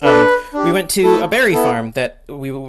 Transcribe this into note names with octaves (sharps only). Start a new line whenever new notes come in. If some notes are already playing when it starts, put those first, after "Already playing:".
D4 A4 B4
D4 G4
A3 E4 A4
B3 E4 A4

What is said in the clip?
Um, we went to a berry farm that we